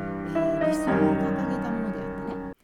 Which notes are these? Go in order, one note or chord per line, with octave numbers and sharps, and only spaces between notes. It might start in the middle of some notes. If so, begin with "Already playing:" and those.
Already playing: G2 E3 G3
E4 E5
D#4 D#5
F#2 D#3 G3 C#4 C#5